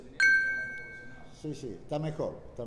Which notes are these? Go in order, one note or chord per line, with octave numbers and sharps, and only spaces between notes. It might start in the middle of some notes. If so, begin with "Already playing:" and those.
G6 C#7